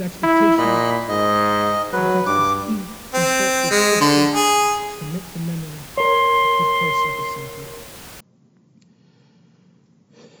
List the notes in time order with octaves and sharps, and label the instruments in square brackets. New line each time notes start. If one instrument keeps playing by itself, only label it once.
[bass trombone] E4
[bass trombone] A#2 [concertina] D#5 B5
[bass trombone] G#2 [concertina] D#5
[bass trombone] F#3 [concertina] B4
[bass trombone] G2 [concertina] D6
[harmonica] C4
G#3
D3
G#4
[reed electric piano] A#4 C#5 [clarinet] C6